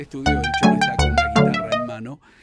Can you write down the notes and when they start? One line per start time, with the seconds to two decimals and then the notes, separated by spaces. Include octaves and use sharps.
0.26 D2 F#5
0.44 G5
0.54 G5
0.63 D3 F#3 A3 G#5
0.81 G5
0.99 D2 F#5
1.18 F5
1.36 D3 F#3 A3 F5
1.54 E5
1.72 D#5